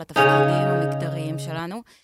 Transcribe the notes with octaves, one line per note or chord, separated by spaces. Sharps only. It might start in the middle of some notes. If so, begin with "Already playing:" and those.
C#3 C#4 D#4